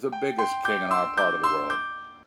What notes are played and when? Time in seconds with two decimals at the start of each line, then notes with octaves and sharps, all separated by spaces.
0.12 G5
0.38 G5 C6
0.64 D6 G6
0.91 C6 E6
1.17 D6 G6
1.43 C6 E6
1.70 D6 G6